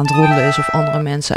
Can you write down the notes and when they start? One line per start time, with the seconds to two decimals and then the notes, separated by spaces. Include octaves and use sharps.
0.05 A5
0.14 D#6
0.22 G5
0.31 E5